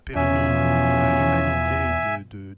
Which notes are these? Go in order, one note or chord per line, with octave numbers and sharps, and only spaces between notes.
E2 B2 F3 C#4 E5 G#5